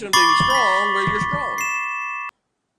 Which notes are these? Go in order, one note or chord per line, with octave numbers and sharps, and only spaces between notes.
B5 C#6 D6 A6 C7 G7
B5 B6
C7 E7